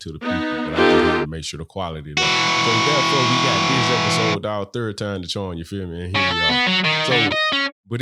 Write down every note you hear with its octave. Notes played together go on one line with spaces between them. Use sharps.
B3 D#4
B3 D#4 F4 G4 A4
E3 F#4
C#3
A4
B3
F#3
D#3
D3
D#5
C#4